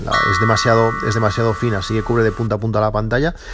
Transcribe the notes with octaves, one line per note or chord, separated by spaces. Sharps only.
C#6 D6 E6 F#6 A#6 B6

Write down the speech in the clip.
es demasiado, es demasiado fina. Sí que cubre de punta a punta la pantalla,